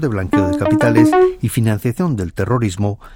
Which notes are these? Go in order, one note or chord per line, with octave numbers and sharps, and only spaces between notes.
D4
D#4
D4
D#4
F#4